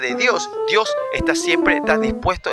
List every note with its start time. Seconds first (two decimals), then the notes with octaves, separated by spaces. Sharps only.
0.10 B3
0.32 G#4
0.53 A4
0.85 D5
0.97 C5
1.19 E4
1.41 F4
1.51 E4
1.62 D4
1.84 A3
2.02 B3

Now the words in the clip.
de Dios, Dios está siempre, está dispuesto,